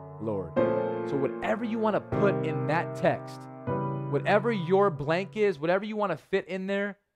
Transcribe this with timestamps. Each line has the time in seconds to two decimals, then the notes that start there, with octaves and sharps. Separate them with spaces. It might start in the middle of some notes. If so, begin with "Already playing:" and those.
Already playing: F#2 D3
0.56 A#2 F3 A3 C#4 C5
2.12 C3 D#3 G3
3.67 C#3 E3 G3 B4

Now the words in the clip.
Lord. So, whatever you want to put in that text, whatever your blank is, whatever you want to fit in there,